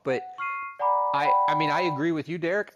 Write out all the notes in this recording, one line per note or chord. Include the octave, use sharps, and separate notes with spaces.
F#5
C#6 F6 C7 D#7
D5 F#5 G#5 A#5 B5 D6
D5 F#5 G5 B5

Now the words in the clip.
But I I mean I agree with you, Derek.